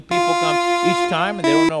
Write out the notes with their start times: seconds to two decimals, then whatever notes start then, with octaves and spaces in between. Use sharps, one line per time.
0.11 F4
1.44 E4